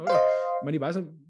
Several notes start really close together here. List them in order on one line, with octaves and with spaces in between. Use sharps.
F5 C5 C6 D#5